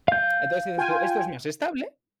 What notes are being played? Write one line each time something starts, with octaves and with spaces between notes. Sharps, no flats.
F5 G6
F4 G5 G#5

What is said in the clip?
Entonces dices tú, esto es más estable,